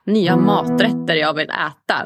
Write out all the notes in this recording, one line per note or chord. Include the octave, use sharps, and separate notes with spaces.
E3 B3